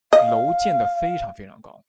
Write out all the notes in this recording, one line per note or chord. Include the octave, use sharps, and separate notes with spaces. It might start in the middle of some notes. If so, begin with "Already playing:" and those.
D#5 F5